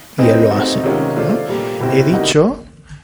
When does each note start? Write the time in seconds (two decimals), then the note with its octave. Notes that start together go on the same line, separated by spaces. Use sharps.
0.18 G#3 C4 D#4 G#4 B4
0.51 A3 C4 D#4 F#4 A4
0.83 C3 D#3 G#3 C#4 F4
1.16 A3 D4 F4 A4 C5
1.48 A#2 G3 A#3
1.80 B2 G3 C4 E4
2.13 D3 G3 A#3 D#4 F#4